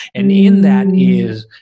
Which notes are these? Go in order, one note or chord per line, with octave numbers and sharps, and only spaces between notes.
G3
F#3